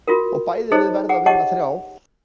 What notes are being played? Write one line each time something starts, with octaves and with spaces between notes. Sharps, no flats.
F4 F#4 A#4
D#4 G#4 A4 C5 C#5 D#5
G#4 F#5 D6
G4 C#5 D#5 F#5 A5 D6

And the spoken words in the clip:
Og bæði lið verða að vinna þrjá